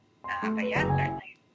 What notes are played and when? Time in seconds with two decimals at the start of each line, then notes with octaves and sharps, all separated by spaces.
0.24 C6
0.42 A3
0.62 B4
0.75 F#1
0.89 G#5
1.04 E4